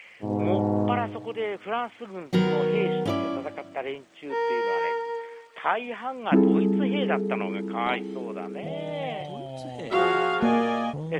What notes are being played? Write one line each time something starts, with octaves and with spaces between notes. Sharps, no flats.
G#2 B2
D#3 F#3 B3 A#4
C#4 E4 D5
A#4
G3 C4 E4 F4 G#4 A4
F3 F#4 G#4 F5
A#3 D5 D#5 G#5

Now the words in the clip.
もっぱらそこでフランス軍の兵士として戦った連中っていうのはね、大半がドイツ兵だったのがかわいそうだね。ドイツ兵？